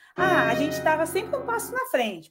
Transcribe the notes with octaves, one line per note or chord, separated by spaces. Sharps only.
F2 C#3 F#3 D#5